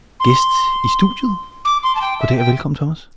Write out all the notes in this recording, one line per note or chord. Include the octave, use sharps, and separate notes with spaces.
C6
D6
C6
A5
G5
E5
G5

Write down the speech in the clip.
gæst i studiet. Goddag og velkommen, Thomas.